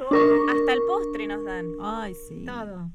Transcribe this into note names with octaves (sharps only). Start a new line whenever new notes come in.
D4 A#4 C#6